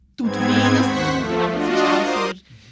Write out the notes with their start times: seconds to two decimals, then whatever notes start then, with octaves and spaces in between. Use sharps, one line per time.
0.21 G#2 B3 C4 G#6
0.84 D#2 C5 F#5 C#6 B6
1.16 F3 A3
1.52 D4 F4 F#4 D#5
1.98 A#4 C5 C6 D6 D#6